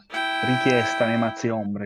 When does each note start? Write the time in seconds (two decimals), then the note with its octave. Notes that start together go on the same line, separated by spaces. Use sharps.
0.10 E4 G5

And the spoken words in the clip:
richiesta nei mazzi ombre,